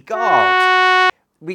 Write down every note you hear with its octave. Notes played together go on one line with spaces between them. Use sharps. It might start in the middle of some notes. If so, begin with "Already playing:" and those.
F#4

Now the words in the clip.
God. We